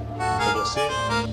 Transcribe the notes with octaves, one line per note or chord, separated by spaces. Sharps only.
F#4 A4
G#4 A#4 F5
D6
D5 G#5
C5
A#3 F5